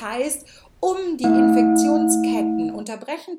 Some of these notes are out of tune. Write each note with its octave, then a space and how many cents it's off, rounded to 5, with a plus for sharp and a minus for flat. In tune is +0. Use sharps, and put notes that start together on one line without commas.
A3 +0 E4 -25 F#5 -45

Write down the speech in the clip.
heißt, um die Infektionsketten unterbrechen